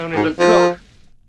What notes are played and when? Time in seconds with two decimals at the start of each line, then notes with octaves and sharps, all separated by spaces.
0.16 G#2
0.39 F3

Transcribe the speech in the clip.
Only the cook.